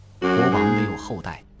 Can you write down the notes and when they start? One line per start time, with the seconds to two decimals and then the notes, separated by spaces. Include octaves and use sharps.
0.22 F#2 F#4
0.52 G#2 G#4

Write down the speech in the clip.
国王没有后代，